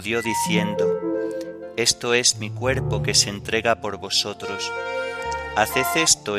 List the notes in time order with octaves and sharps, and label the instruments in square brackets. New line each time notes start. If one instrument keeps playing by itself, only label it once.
[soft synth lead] B6
A#5
F3
C5
A4
E4
C5
[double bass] A2
D2 A#2
[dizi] A#4
[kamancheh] C5
A#5
F5 C6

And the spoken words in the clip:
dio diciendo, Esto es mi cuerpo que se entrega por vosotros. Haced esto